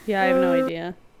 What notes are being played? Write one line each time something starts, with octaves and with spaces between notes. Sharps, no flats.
C4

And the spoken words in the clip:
Yeah i have no idea.